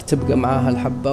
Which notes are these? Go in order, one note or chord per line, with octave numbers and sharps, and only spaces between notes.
F2 C3 B3
G2 B3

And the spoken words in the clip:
تبقى معاها الحبة